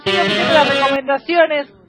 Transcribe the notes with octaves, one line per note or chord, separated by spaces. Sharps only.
G3
G#3
B3
C#4
B3
C#4